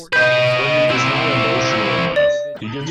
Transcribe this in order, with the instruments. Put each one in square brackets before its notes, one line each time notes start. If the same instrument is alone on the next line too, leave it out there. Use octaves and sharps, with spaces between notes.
[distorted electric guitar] B4 D#5 [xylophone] G6
[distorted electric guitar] C4 E4
[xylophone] D5